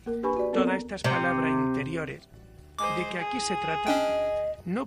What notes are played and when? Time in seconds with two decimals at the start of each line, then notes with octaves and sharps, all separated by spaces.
0.06 A#3 A#4
0.23 D4 G4 B4 G#5 B5 C#6
0.37 F#4 D5
0.53 B3 C4 F4 A4 A#4 D5
0.67 A#5
1.04 C3
2.79 G#3 C5 D6
3.18 G#4
3.87 C#4 D4 D#5 G5